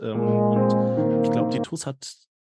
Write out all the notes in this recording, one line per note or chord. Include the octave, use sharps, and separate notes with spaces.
A#2 G#3
C4
D#3 A#3
D#3